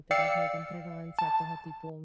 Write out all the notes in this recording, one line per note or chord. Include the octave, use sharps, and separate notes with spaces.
D5 F5 G5 E6 C7 C#7
A5